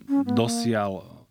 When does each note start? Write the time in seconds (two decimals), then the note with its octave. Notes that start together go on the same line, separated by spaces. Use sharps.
0.09 C#4
0.26 B3
0.44 A#3